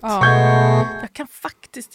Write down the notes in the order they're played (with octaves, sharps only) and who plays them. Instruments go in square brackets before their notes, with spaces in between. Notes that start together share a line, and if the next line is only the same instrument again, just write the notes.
[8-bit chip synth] B2 [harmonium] G#3 A3 B3 [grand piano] C#6 G6 G#6